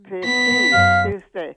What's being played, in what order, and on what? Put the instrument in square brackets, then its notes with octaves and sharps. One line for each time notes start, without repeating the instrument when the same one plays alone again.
[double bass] B3 [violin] B6
[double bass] F#2 [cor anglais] F5